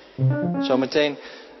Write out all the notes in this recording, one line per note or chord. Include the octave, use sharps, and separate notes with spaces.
C3
D4
F3
C#4